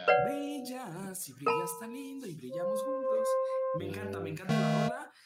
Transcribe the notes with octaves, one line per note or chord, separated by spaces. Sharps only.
B4 C#5 D5 F#5
A#4 A5 B5
C5
G2
D#3 A3 D#5 F5